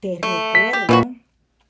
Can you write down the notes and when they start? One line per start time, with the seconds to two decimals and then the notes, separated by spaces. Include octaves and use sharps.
0.23 A3
0.55 B6
0.73 G4
0.89 A#2 E3 A3 F#4